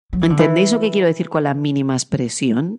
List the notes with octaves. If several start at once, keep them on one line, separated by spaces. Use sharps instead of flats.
F#3
E3
D3
E3